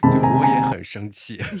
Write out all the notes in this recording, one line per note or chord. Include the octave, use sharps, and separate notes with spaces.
C3 D#3 G#3 A5 B5
G#5 A#5
G#5 A#5